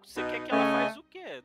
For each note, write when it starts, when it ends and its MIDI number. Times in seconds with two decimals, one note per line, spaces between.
0.17 0.45 47
0.17 0.45 63
0.51 0.87 49
0.51 0.90 57
0.51 0.83 61
0.51 0.87 75
0.51 0.87 80